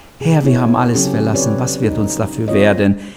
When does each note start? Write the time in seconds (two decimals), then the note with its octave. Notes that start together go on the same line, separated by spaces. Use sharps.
0.20 C3 G#4
0.43 B3 E4 C#5
0.94 C#3 F#3 C4 C#4 G4 A4
1.34 C4 G4 B4 C#5 D5
1.83 D#4
2.48 C4 F4 C#5 D#5